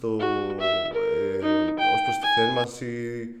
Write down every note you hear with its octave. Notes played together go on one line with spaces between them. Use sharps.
F#4
E5
A#4
D#4
G5
G#5